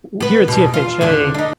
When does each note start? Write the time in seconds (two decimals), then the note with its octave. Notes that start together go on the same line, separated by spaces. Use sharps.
0.20 B3 B4
0.48 E2 B2
0.74 F4
1.01 E2 D3 D4
1.34 D4 D#4